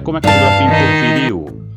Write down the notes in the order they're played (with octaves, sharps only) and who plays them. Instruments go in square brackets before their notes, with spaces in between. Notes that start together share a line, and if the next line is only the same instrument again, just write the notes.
[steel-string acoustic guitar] G2 A5 [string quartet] F5
[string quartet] D#3 D#4